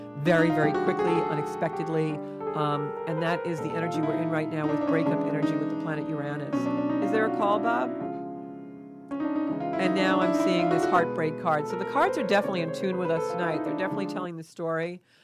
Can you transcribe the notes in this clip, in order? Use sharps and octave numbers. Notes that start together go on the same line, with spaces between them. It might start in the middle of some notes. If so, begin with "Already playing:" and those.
Already playing: A#2 G#3 D4
D#4
D#4
F4
D3 F3 G#3 G4
F#4
F#4
G#4
A4
G#4
G4
D3 G3
A4
G#4
A4
A#4
A#4
C5
B4
A#4
B4
A#4
A#2 G3 A4
A4
F4
D#4
E4
D#4
D#4
D4
D4
C#4
C#3 E3 G#3 D4
D#4
B2 F#3 C#4
D4
D4
D#4
F4
F#4
F4
E4
D4
E4
C#3 F3 G#3 F4
C#4
D#4
D4
D#4
C#3 E3 G#3 D#4
F4
E4
D#4
D4
D4
E4
D#4
E4
F4
F#4
F#4
B2 G#3 B4
A4
A#4
A#4
B4
C5
C#5
D5
C3 D#3 G#3 C#5
C5
C#5
C5
B4
B4
A4
F4
E4
D#4
D4
D4
D3 F3 G#3